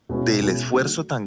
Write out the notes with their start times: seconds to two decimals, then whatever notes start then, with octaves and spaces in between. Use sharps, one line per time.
0.09 B2 G#3 C#4 E4
0.42 B2 G#3 C#4 E4
0.73 D3 F#3 A3 D4 F#4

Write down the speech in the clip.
del esfuerzo tan